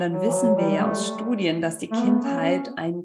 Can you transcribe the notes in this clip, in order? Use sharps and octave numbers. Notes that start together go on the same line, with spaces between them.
F#3
E3
F#3
G3
G3
A3
A3
B3
C#4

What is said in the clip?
dann wissen wir ja aus Studien, dass die Kindheit ein